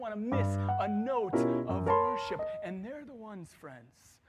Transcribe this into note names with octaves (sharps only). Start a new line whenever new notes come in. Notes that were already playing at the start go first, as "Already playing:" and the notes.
G2
F#5
B2 C#4 E4 F4 G4 A#4
F#2
A#4 C#5 A5 B5 C6
D#5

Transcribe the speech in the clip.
want to miss a note of worship. And they're the ones, friends.